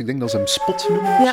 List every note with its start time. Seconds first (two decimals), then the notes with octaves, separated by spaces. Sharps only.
0.24 C#5
0.59 A5
0.84 G#4
1.03 G5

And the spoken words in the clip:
Ik denk dat ze hem Spot noemen of ja.